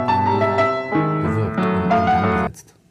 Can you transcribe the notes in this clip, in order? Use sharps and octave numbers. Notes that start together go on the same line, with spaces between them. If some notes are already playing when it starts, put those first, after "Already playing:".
Already playing: B2 E5
A5
G3 A#5
E5
C3 E5
D#3 G#3
A2
F#3 A3
A2 F5
F#5
F#3 A3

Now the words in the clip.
bei mir bewirkt und in Gang gesetzt.